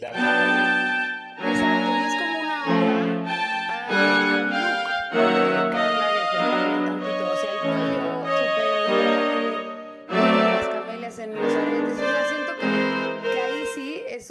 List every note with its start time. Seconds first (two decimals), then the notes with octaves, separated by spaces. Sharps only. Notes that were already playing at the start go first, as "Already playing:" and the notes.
0.15 F#3 B3 D4 G5 A5
1.39 F#3 A#3 D4 G#5 A#5
2.63 F3 A3 C#4
3.26 G5 A5
3.88 D3 G3 A#3 F#5 G#5
4.50 F5 G5
5.12 D#3 F#3 A#3 C#4 E5 F#5
5.75 D#5 F5
6.37 F#3 B3 D4
7.00 C#5 D#5
7.62 E3 A3 C#4
8.24 C#5 D#5
8.85 G3 A#3 D4
10.10 F#3 A3 C4 D5 E5
11.35 D#3 G#3 B3 D4
11.96 C5 D5
12.59 E3 G#3 C4 A#4 C5
13.22 A#4 C5